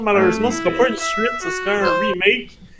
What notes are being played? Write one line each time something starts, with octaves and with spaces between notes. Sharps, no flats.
A3
E4
E5
F#4
C5